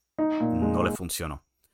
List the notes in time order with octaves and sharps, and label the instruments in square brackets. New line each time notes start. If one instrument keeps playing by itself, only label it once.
[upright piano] D#4
A#2
G#3